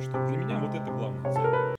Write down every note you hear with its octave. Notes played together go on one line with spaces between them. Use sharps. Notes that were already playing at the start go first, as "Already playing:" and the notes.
Already playing: C3
C3
G#3
C3
C3 C#5
A4
A#4
B4